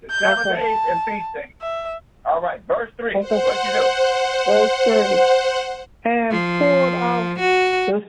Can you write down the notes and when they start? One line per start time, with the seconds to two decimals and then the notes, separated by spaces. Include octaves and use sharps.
0.11 G6
0.58 A5
1.61 E5
3.19 C5 F#5
6.31 F3
7.40 F#4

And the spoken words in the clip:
the Sabbath Okay. days and feast days. All right, verse 3. Okay. What she do? verse 3, and pulled off the